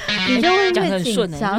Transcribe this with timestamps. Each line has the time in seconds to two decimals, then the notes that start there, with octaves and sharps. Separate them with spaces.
0.09 G#3
0.18 F#3
0.27 G3
0.44 A#3